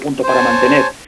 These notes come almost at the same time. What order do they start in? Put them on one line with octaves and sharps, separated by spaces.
C5 G#5 A5 C#5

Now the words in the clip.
punto para mantener